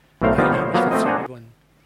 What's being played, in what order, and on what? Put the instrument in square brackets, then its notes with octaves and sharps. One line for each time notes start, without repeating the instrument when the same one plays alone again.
[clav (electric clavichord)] B1 A2 A3 A#4 C5 F5
F3 G3 A#3 B3 D#4 F4
C5 C#5
F3 F#3 A#3 B3
A3 C4 D#5
D4 C5 F#5 G#5 A#5